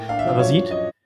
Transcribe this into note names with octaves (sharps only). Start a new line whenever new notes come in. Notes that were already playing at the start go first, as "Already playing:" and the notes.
Already playing: A2 A#3 G5
D4 F5
E5
F3 F5
F#3 C#5
F#2
D#5